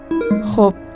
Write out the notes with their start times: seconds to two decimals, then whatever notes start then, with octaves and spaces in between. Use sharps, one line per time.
0.11 E4
0.21 A#4
0.31 G#3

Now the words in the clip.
خب